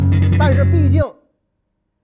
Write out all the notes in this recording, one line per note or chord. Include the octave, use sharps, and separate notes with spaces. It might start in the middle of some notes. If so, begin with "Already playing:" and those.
Already playing: F#2 C#3
D#3
D#3
E3
F3
F#3